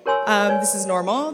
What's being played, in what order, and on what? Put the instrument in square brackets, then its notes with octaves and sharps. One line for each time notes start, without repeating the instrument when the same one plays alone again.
[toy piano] G4 A#4 C#5 G#5 C6 E6
B4 C#5 D5 G#5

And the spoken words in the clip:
Um, this is normal.